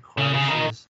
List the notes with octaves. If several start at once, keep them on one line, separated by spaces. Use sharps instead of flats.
C#3
C#3
D#3